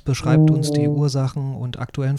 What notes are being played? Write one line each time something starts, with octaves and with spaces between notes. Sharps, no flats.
D#3
D3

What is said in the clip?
beschreibt uns die Ursachen und aktuellen